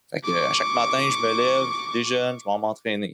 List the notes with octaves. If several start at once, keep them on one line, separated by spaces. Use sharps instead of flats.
C#6 D6